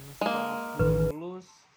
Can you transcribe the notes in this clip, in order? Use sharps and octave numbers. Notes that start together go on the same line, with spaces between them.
G#3 A#3
A1 D#3 E3 B4